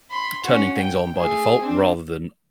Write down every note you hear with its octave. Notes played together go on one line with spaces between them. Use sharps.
B5 C6
C#4 F#4
G5
A3 G#4
C4 D4